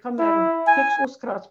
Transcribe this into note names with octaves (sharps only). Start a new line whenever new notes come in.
E4
G#5